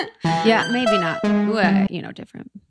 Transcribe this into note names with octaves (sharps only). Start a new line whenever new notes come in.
E3
G6
E5
G#3
G3